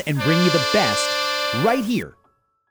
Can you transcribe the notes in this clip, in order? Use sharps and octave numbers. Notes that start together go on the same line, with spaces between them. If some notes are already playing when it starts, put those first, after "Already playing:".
D4 C5 D5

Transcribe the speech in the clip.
and bring you the best right here